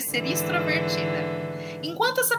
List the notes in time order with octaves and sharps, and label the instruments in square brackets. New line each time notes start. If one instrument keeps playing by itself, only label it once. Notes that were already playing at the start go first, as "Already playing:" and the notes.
[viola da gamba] G#2 D3 E3